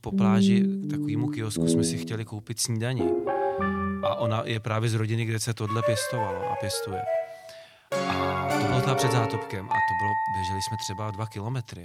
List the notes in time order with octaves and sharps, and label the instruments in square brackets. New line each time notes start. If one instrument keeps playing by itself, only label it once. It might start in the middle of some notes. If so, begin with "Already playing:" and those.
[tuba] G3
D3
E2
[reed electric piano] C4 E4 F4 G#4
G4 C#5 G5 G#5
F2 G3 D6 A6
D5
[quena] C#6
D5
C5
A5
B4
G#5
C#5
A#4
F#5
E5
[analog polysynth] C#3 F5 C#6 [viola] F#3 [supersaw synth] C#5
[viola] G3 [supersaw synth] D4 F#5 D7
[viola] A4 A#4
[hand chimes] A5 A#6